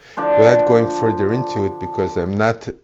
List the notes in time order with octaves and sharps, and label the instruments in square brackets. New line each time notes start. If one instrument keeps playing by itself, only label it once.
[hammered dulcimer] D3 F3 D4 C5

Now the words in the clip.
Without going further into it, because I'm not